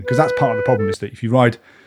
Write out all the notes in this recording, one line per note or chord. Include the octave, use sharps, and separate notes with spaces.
B4
A4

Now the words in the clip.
because that's part of the problem is that if you ride